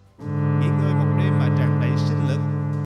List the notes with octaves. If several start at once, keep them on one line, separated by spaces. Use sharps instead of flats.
G#2 D3